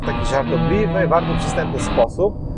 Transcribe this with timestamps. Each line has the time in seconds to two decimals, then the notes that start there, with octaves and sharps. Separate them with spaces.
0.04 A#2
0.47 E3
1.16 B2 E3
1.78 D3 G#3